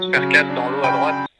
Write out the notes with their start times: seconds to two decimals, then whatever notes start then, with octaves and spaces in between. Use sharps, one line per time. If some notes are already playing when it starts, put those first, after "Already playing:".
Already playing: F#3
0.16 C#3
0.50 D4
0.84 C#3 G5 B5